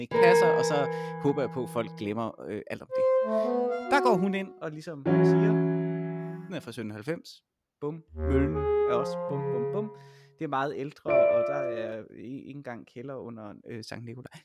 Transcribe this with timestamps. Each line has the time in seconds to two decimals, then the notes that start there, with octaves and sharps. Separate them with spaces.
0.11 E3 A#3 A#4
2.92 C5
3.24 A3
3.42 B3
3.70 F5
3.87 F#4
5.06 E3 F#3 C#4 F#4
8.11 D#2
8.53 G#4
8.91 F3
9.31 C#3
11.08 F4 D5 E5 D7